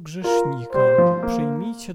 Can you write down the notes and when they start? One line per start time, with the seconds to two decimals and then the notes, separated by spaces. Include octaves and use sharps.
0.24 F4 A#4
0.73 G3 C5
0.98 F3
1.23 A#3